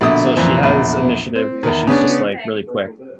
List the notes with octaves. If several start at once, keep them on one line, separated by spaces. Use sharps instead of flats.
A#1 B2 D3 E4 D#6
F2 A#2 E3 C4
A#1 E2
C4
E2 D#3
C#3 B3 C#4 D4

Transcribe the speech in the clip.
So she has initiative because she's just like really quick.